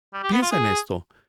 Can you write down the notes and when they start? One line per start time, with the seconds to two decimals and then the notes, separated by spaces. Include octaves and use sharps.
0.14 G3
0.23 G4
0.33 B3
0.42 F4
0.52 G#4